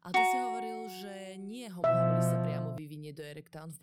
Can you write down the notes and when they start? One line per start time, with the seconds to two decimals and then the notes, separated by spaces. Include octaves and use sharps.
0.14 F#4 A#5
1.84 B2 F3 E5